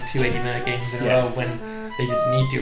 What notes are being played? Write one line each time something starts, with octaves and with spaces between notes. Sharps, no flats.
A5
A#3
F#4
G4
B5
F#4
E4
A3
B5
D#5
C6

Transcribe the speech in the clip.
two 80 minute games in a row when they didn't need to